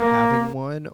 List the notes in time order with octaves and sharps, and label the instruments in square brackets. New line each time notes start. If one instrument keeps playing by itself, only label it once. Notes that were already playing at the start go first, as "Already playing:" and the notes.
Already playing: [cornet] A#3